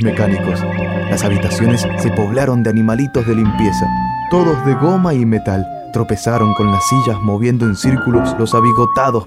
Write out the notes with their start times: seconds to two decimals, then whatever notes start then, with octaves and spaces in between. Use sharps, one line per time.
0.07 G2 F3 G3 C#5 A5
2.52 G5
3.16 E2 D#6
3.45 B1 A5
4.33 C#3 A3 G4
4.70 E4 F#4
5.34 F5
6.33 C#6
7.62 F6
7.84 E2
7.97 F6
8.13 C2
8.52 C#6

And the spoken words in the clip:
mecánicos. Las habitaciones se poblaron de animalitos de limpieza, todos de goma y metal. Tropezaron con las sillas moviendo en círculos los abigotados